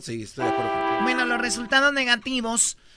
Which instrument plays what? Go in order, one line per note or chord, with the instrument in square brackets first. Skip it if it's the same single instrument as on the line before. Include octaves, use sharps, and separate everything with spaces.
[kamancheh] E4 G4